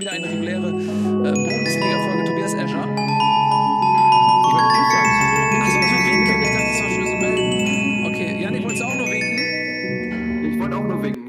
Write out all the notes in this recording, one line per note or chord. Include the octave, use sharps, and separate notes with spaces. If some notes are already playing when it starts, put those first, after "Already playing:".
F#7
E3 E7
G#2
G#2
F#4
F#4
G#2
F#4
B3
C#3 D#7
G#3 B6
E3 A6
G#3 B5
G#3
E3
G#3
G#3
C#3
C#3
G#3
G#5
C#3 A5
C#3 B5
C#3
G#3 B5
C#3
F#3 A5
F#3 A5
B2 B5
F#3 B5
B2 C#6
A3 G#6
A6
F#3 B6
A3 C#7
C#2 E7
C#3 E7
A3 E7
C#2 D#7
F#3 C#7
F#3 B6
F#3 C#7
C#2 B6
A3 B6
B2 D#7
D#4 E7
A3 E7
F#3 E7
D#4 E7
F#3 E7
B2 F#7
G#2 F#7
E7
C#4 D#7
E7
C#4
F#3
G#2
C#4
F#3
F#3
E7
B2 D#7
B3 D#7
D#4 C#7
D#4 A6
B3 B6
D#4
B3
F#3
D#2
D#2
D#2
D#2
C#3
G#3
G#3